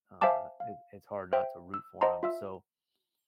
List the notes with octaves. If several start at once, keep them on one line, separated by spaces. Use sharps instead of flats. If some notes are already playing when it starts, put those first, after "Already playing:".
C5 E5 F5 G#5 A5 D6
F5
C5 E5 G5
E6
C5 D#5 F#5 A5 A#5 C6
F4 E5 E6